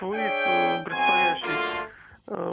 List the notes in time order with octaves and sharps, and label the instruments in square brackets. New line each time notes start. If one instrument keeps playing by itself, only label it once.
[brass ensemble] D4 G#4 C#5 E5 G5
B1 F#3 C4 C5 G#5
D3 F#3 A3 A#3 D4 F4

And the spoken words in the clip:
выезд э, предстоящий э,